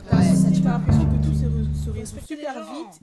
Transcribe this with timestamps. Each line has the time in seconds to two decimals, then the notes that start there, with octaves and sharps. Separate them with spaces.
0.13 D#3 F#3 G3 C4
0.89 D2 G2 D3 A3